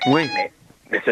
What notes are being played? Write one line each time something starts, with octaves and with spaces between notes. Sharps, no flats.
F#5
A#5
G#5